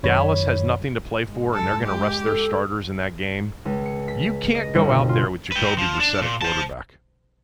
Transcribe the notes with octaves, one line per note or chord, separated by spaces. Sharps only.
F#2 D#3 C#5 B5
C#2 G2 G#3
A4
G4
A4
C#2
C#7
B6
D#5
G1
B2
F4
B4 G5
F3
D4
A#2
C5 A5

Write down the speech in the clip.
Dallas has nothing to play for and they're going to rest their starters in that game, you can't go out there with Jacoby Brissett at quarterback.